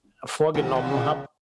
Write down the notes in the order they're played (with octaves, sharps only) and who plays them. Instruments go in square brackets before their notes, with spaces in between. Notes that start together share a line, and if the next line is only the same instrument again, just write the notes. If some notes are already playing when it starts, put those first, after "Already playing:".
[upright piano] B1 D#3 F3 [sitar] G#2
[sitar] E2 A#2
[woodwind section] C#3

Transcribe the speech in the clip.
vorgenommen habe